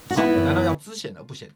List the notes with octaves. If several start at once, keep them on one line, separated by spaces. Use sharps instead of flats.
F#4
B3 E4
F#2 E3